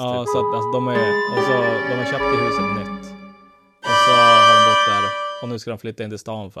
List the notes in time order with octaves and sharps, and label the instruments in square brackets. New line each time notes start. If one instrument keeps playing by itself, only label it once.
[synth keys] G#4 B5 D#6
[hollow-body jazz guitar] G#3 [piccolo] A6
[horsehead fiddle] C#4 D5 [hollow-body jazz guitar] G4
[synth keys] G#1 G#4 B5 [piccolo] D6
[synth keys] G3
[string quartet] D5 B5 G6